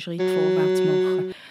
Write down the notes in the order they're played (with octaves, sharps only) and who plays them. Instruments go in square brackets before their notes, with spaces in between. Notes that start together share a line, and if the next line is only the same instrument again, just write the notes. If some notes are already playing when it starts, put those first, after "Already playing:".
[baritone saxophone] F#3